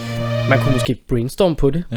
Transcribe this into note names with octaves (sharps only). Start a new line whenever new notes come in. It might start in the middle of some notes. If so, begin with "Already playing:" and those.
Already playing: A#2 D5
D#5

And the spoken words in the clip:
Man kunne måske brainstorme på det ja.